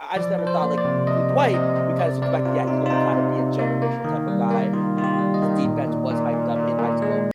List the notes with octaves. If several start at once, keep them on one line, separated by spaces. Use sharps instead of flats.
F3 D5
F3
C5
A#3
D5
C3
C3 D#5
C3
C3 D#5
C3
C3 D5
C3 D5
C3 F4
C3 D#4
F4
C3 D#4
C3
C3
A#3
A#3
D#3
G3
A#3
D#3 F4
D#3 F4
G4
G3
D#5
D#3
A#2
A#2
A#2
A#2
A#2
A#2
G#3